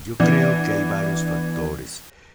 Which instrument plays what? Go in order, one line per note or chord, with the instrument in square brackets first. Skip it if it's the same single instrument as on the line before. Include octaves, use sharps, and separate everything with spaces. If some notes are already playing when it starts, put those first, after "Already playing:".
[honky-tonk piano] E3 B3 D4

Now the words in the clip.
Yo creo que hay varios factores.